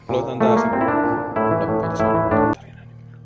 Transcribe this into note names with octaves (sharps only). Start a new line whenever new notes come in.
A#2
A#2 A3
A#3
A#2 C4
E4
D4
A#2
A2 E4
E3
A2
E3
A2 E4
E3
A2 D4